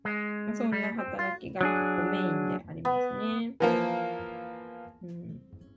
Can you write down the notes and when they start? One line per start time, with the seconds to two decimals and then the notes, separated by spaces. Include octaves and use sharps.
0.05 G#3
0.72 G3
0.99 C4
1.19 F4
1.61 F#3 D4 G#4
2.85 B3
3.60 E3 F3 A#3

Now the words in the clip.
まあそんな働きが結構メインでありますね。うん。